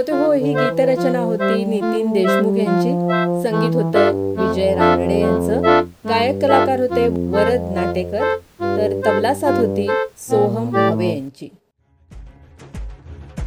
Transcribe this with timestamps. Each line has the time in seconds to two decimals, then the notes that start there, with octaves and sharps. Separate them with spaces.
0.11 D3 F4
0.40 D3
0.54 C5 E5
0.68 E3
0.96 F3 F4
1.39 G3 C5 E5
1.81 A3 F4
2.24 G3 C5 E5
2.66 F3 F4
3.09 C5 E5
3.51 E3 A3
3.93 G2 D4 F4 A4 E5
4.36 F2 A3
4.78 D4 F4 A4 E5
5.21 A3
5.64 D4 F4 A4 E5
6.06 G2 A3
6.49 D4 F4 A4 E5
6.91 F2 F4
7.33 A4 C5
7.75 F4
8.19 A4 C5
8.60 G2 F4
9.03 G2 A4 C5
9.45 G2 F4
9.88 A4 C5
10.30 A#2 C4
10.73 A2 G4 D5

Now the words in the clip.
श्रोते हो ही गीतरचना होती नितीन देशमुख यांची. संगीत होतं विजय रानडे यांचं. गायक कलाकार होते वरद नाटेकर. तर तबला साथ होती सोहम भावे यांची.